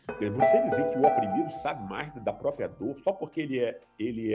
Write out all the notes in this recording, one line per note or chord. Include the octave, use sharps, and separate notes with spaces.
B4
E5 G5
B4
E5 G5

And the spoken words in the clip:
Você dizer que o oprimido sabe mais da própria dor só porque ele é, ele